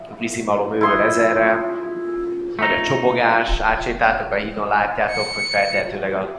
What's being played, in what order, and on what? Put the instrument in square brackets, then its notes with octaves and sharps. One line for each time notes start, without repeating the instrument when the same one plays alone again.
[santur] E4 C6 D#6
[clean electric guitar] A3 D#4
[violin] C#7